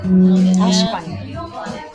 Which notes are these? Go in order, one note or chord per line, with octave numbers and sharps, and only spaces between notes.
F#3